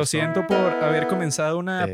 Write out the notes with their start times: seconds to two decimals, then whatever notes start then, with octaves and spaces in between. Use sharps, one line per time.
0.17 E4
0.51 B3 E4 A4 A#4 D#5